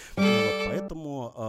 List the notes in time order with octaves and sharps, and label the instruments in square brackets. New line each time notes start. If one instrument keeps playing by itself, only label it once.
[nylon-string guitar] G3 [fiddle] A4 D6